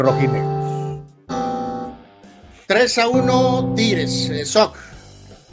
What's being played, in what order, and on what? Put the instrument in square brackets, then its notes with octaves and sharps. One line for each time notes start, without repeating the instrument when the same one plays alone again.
[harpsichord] D3 F3 C4 E4 G4
A#1 B2 B3 C4 D#5 D6
[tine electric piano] G1 B2 F#3 C4 B4 C#6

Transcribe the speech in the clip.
rojinegros. 3 a 1 Tigres, eh, Soc.